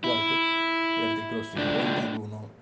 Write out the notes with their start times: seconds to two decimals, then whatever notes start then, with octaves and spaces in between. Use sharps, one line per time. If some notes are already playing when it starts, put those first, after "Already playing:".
0.04 E4
1.56 C#2 D4